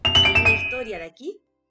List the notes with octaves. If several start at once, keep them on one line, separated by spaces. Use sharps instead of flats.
F7
F#7
D7
E7
D#7